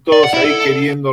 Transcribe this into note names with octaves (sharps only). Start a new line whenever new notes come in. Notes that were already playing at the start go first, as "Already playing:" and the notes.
D5
F#5
E4
A4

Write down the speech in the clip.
todos ahí queriendo